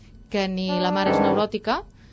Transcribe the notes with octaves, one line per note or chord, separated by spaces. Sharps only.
D4
G#2 D#3 E3 G#3 C#4 A4